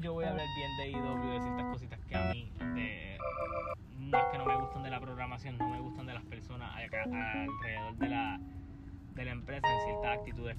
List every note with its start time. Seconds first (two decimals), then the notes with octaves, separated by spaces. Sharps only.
0.23 F#3
0.39 A#5
0.94 B3
2.14 F2 F#3 E5
2.61 E2
3.20 C5 D5 E5 D6
4.13 B4 C5 F#5 G5 A#5 C#6
4.46 G#4 G5
5.60 D#4
6.93 C#5
7.06 B3
7.21 F#6
7.34 C#4
7.48 C#6
7.62 A6
7.77 A#5
8.01 C#4 F#5
9.64 G#3 A#5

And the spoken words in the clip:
yo voy a hablar bien de IW, de ciertas cositas que a mí, de, no es que no me gustan de la programación, no me gustan de las personas alrededor de la, de la empresa en ciertas actitudes